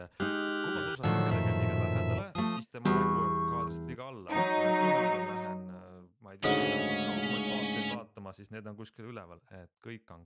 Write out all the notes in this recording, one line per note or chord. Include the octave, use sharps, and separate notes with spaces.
G#3 D#4 G4 F6 F#6
A2 D3 D#3 F3 F#3 E6
F#2 A#2 E5
F3 A3 D#6
E2 G3 B3 F#4 C#6
F#3 D#4
D2 G#2 C#3 C#4